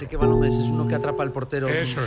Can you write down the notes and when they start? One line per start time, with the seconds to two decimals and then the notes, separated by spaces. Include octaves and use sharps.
0.21 A#2 F#4 G#4 A5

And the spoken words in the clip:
sé qué balón es. Es uno que atrapa al portero, Eso un es.